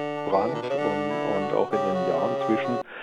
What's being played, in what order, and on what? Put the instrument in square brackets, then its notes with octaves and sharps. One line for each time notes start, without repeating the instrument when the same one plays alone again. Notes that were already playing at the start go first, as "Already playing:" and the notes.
Already playing: [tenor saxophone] D3
[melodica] D4
[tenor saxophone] E3
[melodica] D4
[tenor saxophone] A#2
B2
C#3
[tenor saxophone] D3 [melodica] D4
[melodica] E4
F#4
[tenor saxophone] C#3 [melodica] G4
[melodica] F#4
G4
G4
F#4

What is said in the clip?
Brand und, und auch in den Jahren zwischen